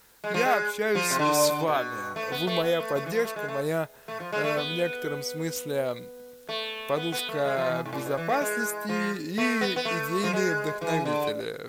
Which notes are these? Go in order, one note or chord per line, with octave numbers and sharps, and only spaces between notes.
G#3
F3
G#3
F3
C3
D3
B2
A3
B3
A3
B3
A3
A3
E3
F3
A3
G#3
A3
A3
F3
G#3
A3
B3
A3
B3
B3
A3
G#3
F3
E3
G#2
A2
B2
E3
A3
G#3
F3
A3
B3
B3
A3
F3
G#3
E3
D3